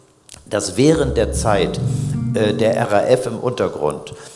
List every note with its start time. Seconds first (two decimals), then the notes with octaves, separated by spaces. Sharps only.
0.94 C#2 C3
1.33 A1 F#3
1.76 G2 B2 D3
2.14 C3 A#3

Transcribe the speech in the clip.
dass während der Zeit, der RAF im Untergrund